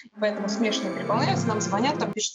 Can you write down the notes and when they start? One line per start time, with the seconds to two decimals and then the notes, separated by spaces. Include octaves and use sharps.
0.12 G#3 A3 C#4 G4
0.46 C4 E4 D6 C#7
0.85 A2 C#3 E3 F3 A#3
1.23 F4 C5 G5
1.59 E3 G#3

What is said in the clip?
поэтому смешанные переполняются, нам звонят, там пишут